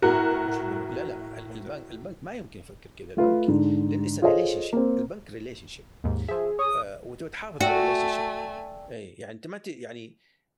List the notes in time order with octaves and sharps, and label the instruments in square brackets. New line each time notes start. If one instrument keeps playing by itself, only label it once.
[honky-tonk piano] A2 F#4 A#4
[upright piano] A3 F4 B4
G#2 D3
F4 G#4 A4 C5 C#5 D#5
A#3 C4
[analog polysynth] D#2 G#2
[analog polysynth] F3 E5 [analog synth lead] G#4
[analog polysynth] C#5 [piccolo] D#6
[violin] A3 G#5 [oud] F#4 [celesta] D5 G5 E6